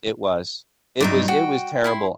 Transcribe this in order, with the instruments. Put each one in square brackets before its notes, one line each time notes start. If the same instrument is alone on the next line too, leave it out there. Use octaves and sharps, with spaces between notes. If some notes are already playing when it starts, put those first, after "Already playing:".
[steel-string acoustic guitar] G2 F#3 D#4 [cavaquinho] D5 E5
[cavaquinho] F#4 [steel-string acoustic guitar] G5
[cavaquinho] E4 B5 C6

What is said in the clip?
It was. It was. It was terrible.